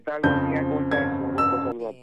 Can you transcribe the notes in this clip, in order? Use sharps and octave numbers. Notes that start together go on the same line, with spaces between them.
F2 C#3 F3 C4 G6
G#6
E6